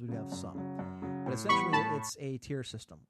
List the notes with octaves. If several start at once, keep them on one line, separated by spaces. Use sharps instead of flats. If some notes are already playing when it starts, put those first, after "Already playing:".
C#3 F#3
F#2
C#3 F#3
F#2
C#3 F#3
A2
E3 G3 B3 B5 C#6
A2 A5 B5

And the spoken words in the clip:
We do have some. But essentially, it's a tier system.